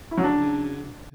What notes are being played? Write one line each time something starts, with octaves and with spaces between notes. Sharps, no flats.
E4
F#3
D4